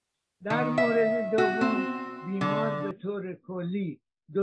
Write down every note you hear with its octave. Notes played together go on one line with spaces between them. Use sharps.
D#3
E5
F#4
C4
D3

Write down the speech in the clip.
در مورد دوم بیمار به طور کلی